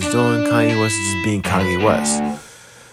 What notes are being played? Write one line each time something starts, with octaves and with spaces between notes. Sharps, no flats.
D4
E4
F2
B4
D2